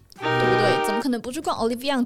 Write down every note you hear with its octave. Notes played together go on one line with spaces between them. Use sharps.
B2 D#4 G4 A#4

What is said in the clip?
对不对？怎么可能不去逛 Olive Young？